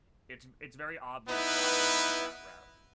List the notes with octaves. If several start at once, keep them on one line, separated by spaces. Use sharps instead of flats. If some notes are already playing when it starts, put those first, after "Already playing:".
B3 D#4 E4 B4